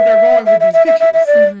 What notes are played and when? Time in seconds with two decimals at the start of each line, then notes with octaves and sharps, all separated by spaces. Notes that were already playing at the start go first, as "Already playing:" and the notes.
Already playing: E5
0.46 E5
0.60 E5
0.73 E5
0.87 E5
1.00 E5
1.14 E5
1.27 D5